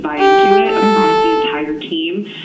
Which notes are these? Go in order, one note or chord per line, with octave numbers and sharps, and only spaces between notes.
G4
A4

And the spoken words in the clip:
buy into it across mm-hmm. the entire team.